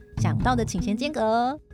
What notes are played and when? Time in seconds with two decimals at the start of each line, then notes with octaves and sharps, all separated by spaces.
0.17 A2 D3
0.40 A1 D2
0.78 B3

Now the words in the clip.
想到的请先间隔。